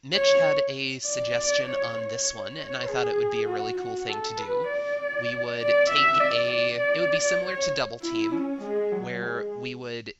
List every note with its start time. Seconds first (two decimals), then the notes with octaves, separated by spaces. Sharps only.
0.15 C#5
1.06 D5
1.66 C#5
1.96 C#5
2.57 C#5
2.87 G#4
3.47 F#4
3.78 F#4
4.08 A4
4.38 B4
4.68 D5
5.59 D5
5.90 E5
6.20 D5
6.50 D5
7.41 C#5
8.01 E4
8.32 C#4
8.61 G#3
8.91 F#3
9.22 G#3